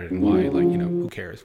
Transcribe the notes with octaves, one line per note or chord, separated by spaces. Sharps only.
F#2
G#2
F#3
C#3
F3